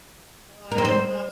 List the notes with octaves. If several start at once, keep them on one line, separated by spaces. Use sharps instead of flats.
A#4
C4
C5